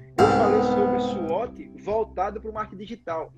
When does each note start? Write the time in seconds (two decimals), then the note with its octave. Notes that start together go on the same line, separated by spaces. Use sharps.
0.19 C2 G#2 B3